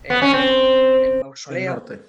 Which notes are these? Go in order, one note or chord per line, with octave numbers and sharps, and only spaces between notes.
B3
C#4
C4